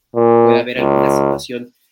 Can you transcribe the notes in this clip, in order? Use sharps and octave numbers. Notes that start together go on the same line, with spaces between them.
A#2
C#2